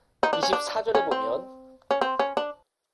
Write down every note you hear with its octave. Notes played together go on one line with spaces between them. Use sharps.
D#4
D4
C#4
D4
C#4
C4
C#4
C4
C#4
D4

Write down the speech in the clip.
24절에 보면